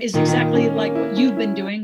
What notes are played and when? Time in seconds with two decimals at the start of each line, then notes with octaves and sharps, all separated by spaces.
0.14 A#2 D#3
0.34 A#3
0.55 C#4
0.76 A#3
0.95 E4
1.17 C#4
1.37 E4